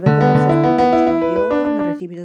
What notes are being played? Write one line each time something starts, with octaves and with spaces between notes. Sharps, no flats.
D3
B3
D3
E4
B3
B3
E4
E4
B4
B4
D4
D4
D4